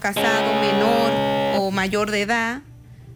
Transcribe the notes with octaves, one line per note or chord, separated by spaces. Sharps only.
G#3 C#4